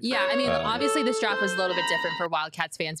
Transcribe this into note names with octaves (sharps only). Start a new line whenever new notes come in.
C#5
A4
C5
A#5 B5